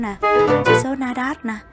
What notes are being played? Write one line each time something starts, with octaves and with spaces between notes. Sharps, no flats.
D#4 G#4
E3 B3
G#2 C#3 B3 D4
A#2 F3 G3 A4 B4